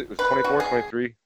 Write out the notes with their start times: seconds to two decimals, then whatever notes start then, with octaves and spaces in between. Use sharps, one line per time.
0.19 B4
0.44 F#4
0.60 G#4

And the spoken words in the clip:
It was 24, 23.